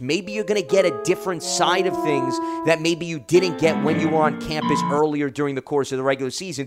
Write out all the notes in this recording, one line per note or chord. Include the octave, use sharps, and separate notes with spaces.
C5
A3 G#4
F#3 F4
E4
C4 A4
G#2 G3 B3 C#4 E4 F#4
D3 F3 A3 C4 D4 D#4
A#3
A#2 D3 F3 B5 C6